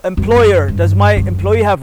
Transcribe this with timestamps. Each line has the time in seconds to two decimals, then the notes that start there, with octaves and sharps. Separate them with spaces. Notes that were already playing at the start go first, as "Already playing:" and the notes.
0.17 F#2
0.68 G2
1.17 F#2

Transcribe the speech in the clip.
employer does my employee have